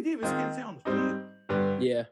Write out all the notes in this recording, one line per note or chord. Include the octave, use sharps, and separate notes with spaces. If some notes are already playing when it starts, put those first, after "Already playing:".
D#3 G#3 C4 F4
G#2 G3 C4 D#4
G2 D3 G3 B3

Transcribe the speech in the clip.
Davis can't stay on the field. Yeah.